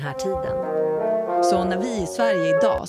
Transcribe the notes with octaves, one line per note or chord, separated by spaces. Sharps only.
C4
D#3
A3
F3
F#2
C#5
A4